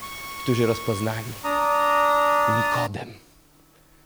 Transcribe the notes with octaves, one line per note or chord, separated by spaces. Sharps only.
C#6
D4 A#5 D#6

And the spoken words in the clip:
którzy rozpoznali. Nikodem.